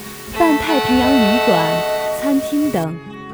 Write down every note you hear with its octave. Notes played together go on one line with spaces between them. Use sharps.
A3
A3 F#5
D#5